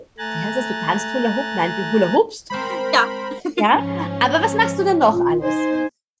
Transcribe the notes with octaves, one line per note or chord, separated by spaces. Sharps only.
A3 G#5 A#5 F#6 A6
G#3 C4 A#4 C5 B5
G#2 F3 C#4
B1 F4
D#4 C5 D#5 G#5